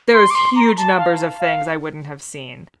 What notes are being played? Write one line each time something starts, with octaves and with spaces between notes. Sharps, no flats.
C6
D6
C6
A#5
A5
F5
F5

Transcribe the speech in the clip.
there's huge numbers of things I wouldn't have seen.